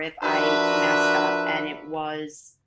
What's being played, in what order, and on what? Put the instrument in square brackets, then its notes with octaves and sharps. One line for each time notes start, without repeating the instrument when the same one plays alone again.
[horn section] F3 D4 F#4 A#4 B4 E5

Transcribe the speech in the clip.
if i messed up and it was